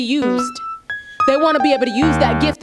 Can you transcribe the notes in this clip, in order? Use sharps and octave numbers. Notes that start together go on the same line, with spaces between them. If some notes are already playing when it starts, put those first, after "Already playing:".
B3
E6
G#6
D#6
G5
D#2